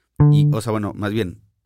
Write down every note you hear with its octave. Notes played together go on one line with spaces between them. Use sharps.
D3